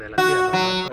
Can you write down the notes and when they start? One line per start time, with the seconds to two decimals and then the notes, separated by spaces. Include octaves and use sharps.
0.18 F#4
0.53 F#3